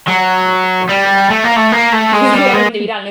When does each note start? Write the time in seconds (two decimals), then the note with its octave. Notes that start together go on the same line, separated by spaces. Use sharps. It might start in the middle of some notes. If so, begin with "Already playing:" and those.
0.07 F#3
0.89 G3
1.30 A3
1.44 A#3
1.56 A3
1.72 A#3
1.92 A3
2.13 G#3
2.34 G3
2.54 G#3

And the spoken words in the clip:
que era lo que decía, bueno, es igual, me da igual. Sí, de repente viral, ¿no?